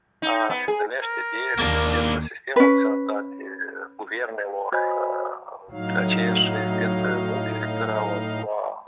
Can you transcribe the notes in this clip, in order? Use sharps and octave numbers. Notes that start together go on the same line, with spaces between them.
D#4
B3
G#4
A#4
D#2 A#3 D4
C#4 B4
F#4 C5 C#5 D#5 G#5 B5
A2 F#3 D#4 F5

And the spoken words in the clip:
se întâlnește de rezistența sistemului de sănătate, guvernelor, aceeași rezistență multisectorială la,